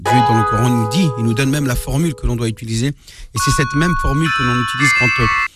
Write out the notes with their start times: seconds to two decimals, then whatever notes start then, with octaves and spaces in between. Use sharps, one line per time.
0.06 G#4 B4
3.36 C#6 F#6
4.24 E6 G6 A6 D7 D#7 F#7
4.79 D6 A6 C7 C#7
4.95 C7 E7
5.20 C#6 B6 C#7